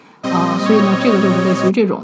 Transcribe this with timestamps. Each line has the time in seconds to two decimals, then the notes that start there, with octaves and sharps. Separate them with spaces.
0.23 A#2 G3 C4 D#5
0.66 C#5
1.07 C#5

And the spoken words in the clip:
啊，所以呢，这个就是类似于这种。